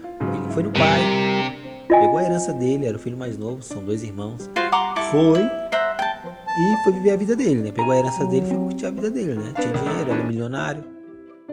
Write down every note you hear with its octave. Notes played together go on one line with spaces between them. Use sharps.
G#2 C#3 F#3
G1 C3 G3 A#4
B6
F4 D#5 G#5
F4 F#4 C5 F5
F#5 A#5 C6 D6
E4 A4 D6
E4
C5 E5 F#5 A#5
G5 A5
A5
G#5 A#5
F#3
C4
D#3
B3 D4 F5
C#2 A#3
A#1 A3 E6
E3 G#3 B3 C#4 D4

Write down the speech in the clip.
Ele foi no pai, pegou a herança dele, era o filho mais novo, são dois irmãos. Foi e foi viver a vida dele, né? Pegou a herança dele e foi curtir a vida dele, né? Tinha dinheiro, era milionário.